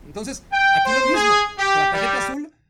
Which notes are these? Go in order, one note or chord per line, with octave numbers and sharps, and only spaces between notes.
G5
C5
G#4
G4
G3